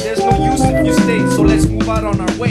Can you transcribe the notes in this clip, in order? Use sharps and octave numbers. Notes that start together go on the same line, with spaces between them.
G4 G5
D#4 G5
C4 G5
E5
D#4
B4
F#3
C3
D#3 G4